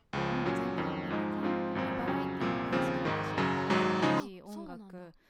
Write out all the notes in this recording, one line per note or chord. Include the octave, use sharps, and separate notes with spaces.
C#2 C#3 F3
A#2 F#3 C#4
F2 D#3 F#3 C#4
G#2 F3 G#3 D#4
G#2 F3 C4 F4
G#1 F#2 F3 C4
F2 C#3 F#3 C#4
C2 A#2 F3 C4
D#2 C#3 F3 C4
G#1 G#2 D#3
F#2 C#3 F#3
G#1 G#2 F#3
C#3 F3 G#3 D#4